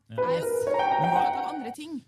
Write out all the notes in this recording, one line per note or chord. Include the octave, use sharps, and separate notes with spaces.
B4
A#4
C#5
A#5
G5
A#5
G5
F#5